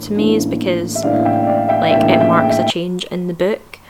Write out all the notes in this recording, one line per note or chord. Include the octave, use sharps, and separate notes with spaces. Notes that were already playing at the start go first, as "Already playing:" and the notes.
Already playing: A2 E3 A#3 D4
A1 A2 E3 A#3 D4
E5
A1 A2 E3 A#3 D4 D5 F5
E5 G5
D5 F5
E5 G5
A1 A2 E3 A#3 D4 E5 G5
E5 G5
E5 G5